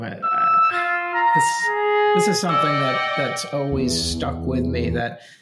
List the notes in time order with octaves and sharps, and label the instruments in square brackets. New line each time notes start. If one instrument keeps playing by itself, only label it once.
[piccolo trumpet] E6
F4
A#5
G#4
[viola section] D5 G5 [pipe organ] D#5 F#5 [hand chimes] E6
[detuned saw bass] E2
E2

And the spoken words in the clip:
uh, this this is something that that's always stuck with me that